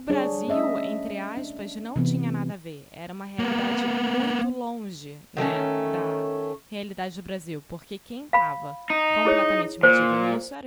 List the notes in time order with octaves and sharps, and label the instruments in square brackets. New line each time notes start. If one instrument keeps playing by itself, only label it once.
[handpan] G3 D4 G#4 C#5
A3 C#4 D#5 E5
D4
C3 E3 B3
[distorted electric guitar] A#3 B3
[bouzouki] D#3 A3 C4 C#4
[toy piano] F5 B5
[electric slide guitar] D#4
[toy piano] E4 G#4 C#5
[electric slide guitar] A#2 [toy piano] C5